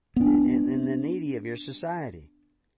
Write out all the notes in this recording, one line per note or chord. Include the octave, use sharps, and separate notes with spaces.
B3 D4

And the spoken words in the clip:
and, and the needy of your society.